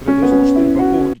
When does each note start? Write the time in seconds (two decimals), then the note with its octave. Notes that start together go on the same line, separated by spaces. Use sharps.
0.08 C#4
0.22 B3
0.32 C#4
0.56 E4
0.79 F#4